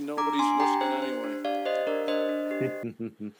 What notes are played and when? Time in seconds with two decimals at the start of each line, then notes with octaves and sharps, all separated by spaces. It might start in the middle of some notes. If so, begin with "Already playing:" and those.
0.17 D4 A#5 D6
0.39 D4 G#5 C6
0.60 G4 G5 A#5
0.81 D4 C5
1.02 G4 C5
1.24 D4
1.44 G4 D5 F5
1.65 G4 C5 D#5
1.87 D4 A#4 D5
2.08 D4 C5 D#5
2.29 D4
2.51 G4